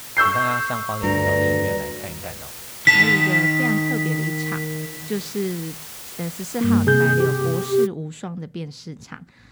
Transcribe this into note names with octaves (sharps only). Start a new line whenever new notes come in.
C#6 E6 G6 C7
D2 G2 B4 D5 A#5
D#3 A5 B6
G2 A#3
C3 G#4 G6
G4